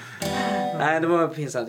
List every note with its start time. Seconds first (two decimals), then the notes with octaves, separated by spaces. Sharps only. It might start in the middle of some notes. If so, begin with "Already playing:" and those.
0.22 G3 B3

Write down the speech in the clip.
Nej, det var pinsamt.